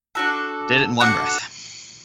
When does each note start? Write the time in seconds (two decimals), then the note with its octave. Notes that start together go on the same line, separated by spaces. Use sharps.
0.15 D4 F#4 A4
1.00 D4 F#4 A4 F#5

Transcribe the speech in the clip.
Did it in one breath.